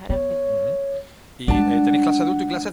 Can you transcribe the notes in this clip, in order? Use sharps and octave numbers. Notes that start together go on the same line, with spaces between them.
B3 C#5
G3 G#3 D4 F#5 A5